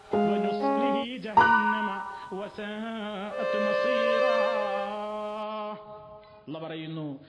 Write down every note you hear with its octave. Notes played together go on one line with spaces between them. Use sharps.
G#3 F5
C#4
A#5 B5 D6 F#6
C5 D5